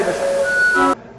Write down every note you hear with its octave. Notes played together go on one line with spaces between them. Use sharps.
C#5
F#6
C#4 F#4 B5 E6